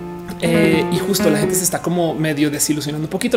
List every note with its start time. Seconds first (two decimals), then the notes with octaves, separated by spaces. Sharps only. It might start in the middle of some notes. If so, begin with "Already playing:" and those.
Already playing: F3
0.45 A#3
0.54 G#3
0.63 F#3
0.73 F3
0.96 F#3
1.19 G#3
1.43 F#3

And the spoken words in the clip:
eh, y justo la gente se está como medio desilusionando un poquito.